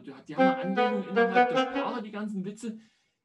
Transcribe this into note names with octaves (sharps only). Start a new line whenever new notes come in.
C4
B3
A#3
B3
C4
C#4